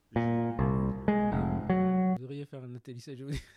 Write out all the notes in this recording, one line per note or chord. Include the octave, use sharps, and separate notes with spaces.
A#2
C2
G#3
F1
F#3